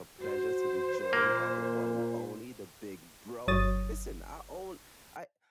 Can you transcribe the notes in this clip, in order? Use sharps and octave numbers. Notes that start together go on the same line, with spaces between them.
F#4 C5
A#2 A#3
G1 F#3 C#5 D#6 A6